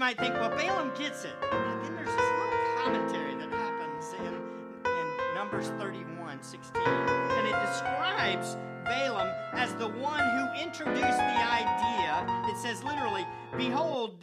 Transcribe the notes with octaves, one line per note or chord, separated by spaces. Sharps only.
D3 F3 A3 C4 F5
D5
C#5
C5
C#5
A2 F#3 A#3 C5
A#4
B4
A#4
E3 A3 C4
A#4
F3 A3 C4
B4
C5
C3 E3 A3 C4
A#4
C3 F3 A#3 C#4 B4
B4
C5
F5
F#5
C3 F3 A3 F5
F5
E5
A2 F#3 B3 D4
F5
F3 G#3 B3 D4
F#5
G#5
A#5
A#5
A#5
A#5
A#5
A#5
A#2 F#3 A#3
A#5
A#5
A5
G#5
A5
C3 F3 A#3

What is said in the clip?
might think, well, Balaam gets it. But then there's this little commentary that happens in, in Numbers 31 16. And it describes Balaam as the one who introduced the idea. It says literally, Behold,